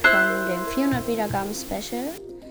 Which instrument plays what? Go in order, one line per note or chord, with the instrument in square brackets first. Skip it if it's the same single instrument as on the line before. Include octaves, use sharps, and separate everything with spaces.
[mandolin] E4 C5 E6 F#6